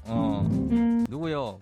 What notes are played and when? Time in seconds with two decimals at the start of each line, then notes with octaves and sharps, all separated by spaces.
0.12 E1 A#1 C#4
0.35 A1 G2 D3
0.50 D2 F3 G3 C4
0.70 A#3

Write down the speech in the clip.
어, 누구요?